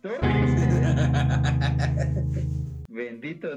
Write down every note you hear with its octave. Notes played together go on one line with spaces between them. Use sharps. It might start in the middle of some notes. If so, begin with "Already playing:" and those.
D#2 C3 G#3 B3